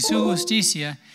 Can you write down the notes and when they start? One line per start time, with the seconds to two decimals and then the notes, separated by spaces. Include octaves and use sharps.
0.04 A4
0.09 D#4
0.14 C5
0.20 B4
0.25 F4